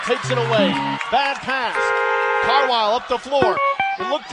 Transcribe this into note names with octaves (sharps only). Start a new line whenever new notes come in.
C3
G3 C#4
C#2 A#5
G#4 A#4 C5
F#4
C#5
G5
F#4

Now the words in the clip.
takes it away. Bad pass. Carwile up the floor. It looked